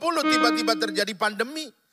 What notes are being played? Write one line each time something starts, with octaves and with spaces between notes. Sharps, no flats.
D#4